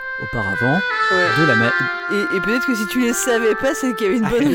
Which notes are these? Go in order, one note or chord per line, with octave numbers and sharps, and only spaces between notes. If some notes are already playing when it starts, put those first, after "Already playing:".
Already playing: C5
B4
A4
G4
F4
F4
G4
A4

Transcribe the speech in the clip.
auparavant. ouais. De la ma- Et, et peut-être que si tu les savais pas, c'est qu'il y avait une bonne